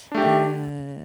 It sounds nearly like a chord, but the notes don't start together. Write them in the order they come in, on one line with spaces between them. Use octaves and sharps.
D4 A3 G4